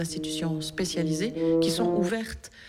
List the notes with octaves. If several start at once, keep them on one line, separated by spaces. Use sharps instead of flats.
D#3
D#3
E3
F3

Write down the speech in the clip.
institutions spécialisées qui sont ouvertes